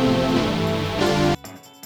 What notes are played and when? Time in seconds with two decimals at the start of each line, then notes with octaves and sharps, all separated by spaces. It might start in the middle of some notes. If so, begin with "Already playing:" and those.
Already playing: E2 C3 F3 A3 C4
0.36 G2 E3 A3
0.97 F2 D3 G3 D4 F4